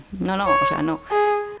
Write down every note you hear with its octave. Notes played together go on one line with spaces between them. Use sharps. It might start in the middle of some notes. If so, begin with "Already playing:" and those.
C#5
G#4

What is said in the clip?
No, no, o sea, no.